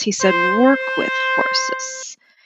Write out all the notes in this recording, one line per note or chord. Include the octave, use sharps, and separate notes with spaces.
C5
C5